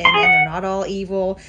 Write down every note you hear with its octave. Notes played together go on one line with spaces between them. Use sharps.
C6
G#4
F#5